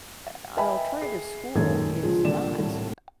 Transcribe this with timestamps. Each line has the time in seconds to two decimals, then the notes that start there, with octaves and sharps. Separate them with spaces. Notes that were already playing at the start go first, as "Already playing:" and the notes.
0.57 B4 D#5 E5 G5 G#5 B5
1.01 G#4 C7
1.55 A#1 F#2 D#3 G#3 A4 G#6
2.03 C#2 D3 F3 G#4
2.24 C2 A#2 D3 A4 D5 E7
2.58 C2 A2 A3